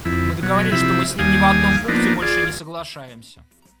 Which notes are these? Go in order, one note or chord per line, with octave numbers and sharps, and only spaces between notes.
F2 E4
B2 F#3
C3 F3 E4 E5 B5
D#2 G3 F5 G#5 D#6
F3 A#3 B3 D4 D#4
F4 G#4 D5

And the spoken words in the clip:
Мы договорились, что мы с ним ни в одном пункте больше не соглашаемся.